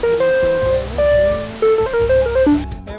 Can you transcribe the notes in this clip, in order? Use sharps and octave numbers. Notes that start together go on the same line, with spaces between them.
A#4
C5
D5
A4
A4
C5
A#4
C5
A#4
C5
D4